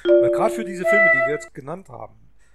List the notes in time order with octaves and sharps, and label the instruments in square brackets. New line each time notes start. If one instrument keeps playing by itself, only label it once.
[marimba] F4 D5
[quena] E5